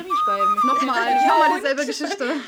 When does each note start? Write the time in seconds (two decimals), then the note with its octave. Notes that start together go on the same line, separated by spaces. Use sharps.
0.10 D6
0.18 D#6
0.39 D#6
0.57 D#6
0.62 D6
1.07 G5
1.29 A#5